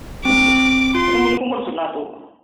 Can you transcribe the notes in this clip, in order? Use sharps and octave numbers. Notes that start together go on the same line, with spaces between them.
C4 D6
F4 C6